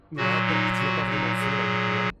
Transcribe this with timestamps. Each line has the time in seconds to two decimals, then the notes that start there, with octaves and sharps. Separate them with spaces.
0.16 A#2 F#3 F#4
0.47 D#4
0.79 F#4
1.10 D#4
1.40 G#4